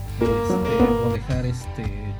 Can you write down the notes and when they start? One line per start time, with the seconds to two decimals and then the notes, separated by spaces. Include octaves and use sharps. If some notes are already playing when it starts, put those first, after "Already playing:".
0.21 A#2 A#3
0.50 F#3
0.65 A#3
0.80 B3